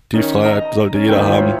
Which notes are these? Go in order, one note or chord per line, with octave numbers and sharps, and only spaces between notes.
D#3 C#4 D#4
D#5 A#5
C#4
D2 D#3 E4 G5
F4 C#5